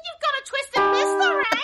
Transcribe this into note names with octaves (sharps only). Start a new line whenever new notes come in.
D#4 G4 G#5 B5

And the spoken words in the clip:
You've got a twisted mister, Ray!